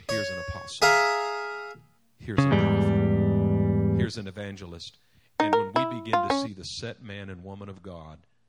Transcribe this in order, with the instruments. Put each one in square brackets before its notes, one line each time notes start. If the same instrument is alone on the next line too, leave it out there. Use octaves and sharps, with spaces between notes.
[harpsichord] C#5
G#4 E5 F5 A#5
[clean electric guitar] C#3
E2 G#2 G3
[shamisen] D#4
A#4
E4
F4
C#4